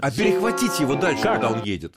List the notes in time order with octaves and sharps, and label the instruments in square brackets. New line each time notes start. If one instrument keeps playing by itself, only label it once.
[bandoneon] F3 [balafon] F#4
[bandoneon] C#4
F3
[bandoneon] A2 [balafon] F4
[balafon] C#4
[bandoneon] A2
[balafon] A3
[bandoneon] F3
[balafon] G#3